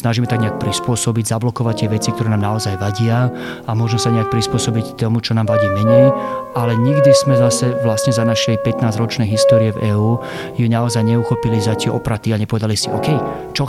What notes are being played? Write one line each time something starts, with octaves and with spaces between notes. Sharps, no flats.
C#3 F3 A3 C4 F#4
F4
A2 F3 A#3 D#4
F4
F#4
E2 B2 G#3
G4
C#3 F#3 B3
D5
B2 G#3 C4 C#5
C5
B4
C#5
B2 G3 A#3 C#5
C#5
E2 B2 G#3 C4
C#5
C5
F2 C3 E3 G3
A#4
G2 D#3 G#3 B3
F#2 C#3 E3 A3 C4 F#4